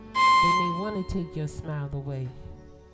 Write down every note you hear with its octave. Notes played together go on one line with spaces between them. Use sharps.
C6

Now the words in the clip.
When they want to take your smile away,